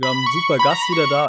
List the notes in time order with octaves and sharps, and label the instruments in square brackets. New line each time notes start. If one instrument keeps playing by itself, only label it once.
[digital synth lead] B5
C#6
B5
A#5
B5
C#6